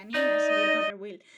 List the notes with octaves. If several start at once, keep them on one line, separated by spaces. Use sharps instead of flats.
D#4 D5
D#5